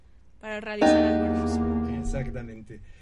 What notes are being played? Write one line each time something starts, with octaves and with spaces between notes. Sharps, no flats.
E2 A#3 B3 D#4 G4